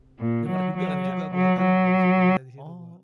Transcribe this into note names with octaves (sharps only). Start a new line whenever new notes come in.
A#2
F#3
F#3
F#3
F#3